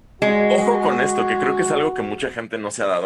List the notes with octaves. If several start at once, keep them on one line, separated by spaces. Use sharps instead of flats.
G#3 F#4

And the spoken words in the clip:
ojo con esto, que creo que es algo que mucha gente no se ha dado